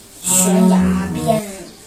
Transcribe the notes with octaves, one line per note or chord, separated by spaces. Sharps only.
F#3
E2
D#3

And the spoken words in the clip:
悬崖边